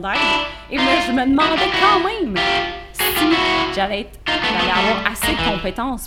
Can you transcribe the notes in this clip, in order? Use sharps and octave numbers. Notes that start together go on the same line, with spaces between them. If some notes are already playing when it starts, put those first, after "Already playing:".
D4 E4
D#4 F4
E4 F#4
F4 G4
E4 F#4
F4 G4
F#4 G#4
F4 G4
E4 F#4
D#4 F4
A3 B3
A3 B3
G3 A3
G#3 A#3
E3